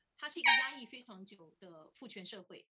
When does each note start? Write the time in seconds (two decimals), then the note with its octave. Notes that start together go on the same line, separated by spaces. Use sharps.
0.44 G5 A#5 C#7